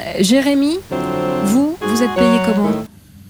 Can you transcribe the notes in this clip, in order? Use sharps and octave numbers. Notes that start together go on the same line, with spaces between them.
F2 D3 F#3 C4 E4 C5
G#2 F#4 G#4
F#3 C#5
A2 D#3 A3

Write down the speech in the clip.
Jérémy, vous, vous êtes payé comment?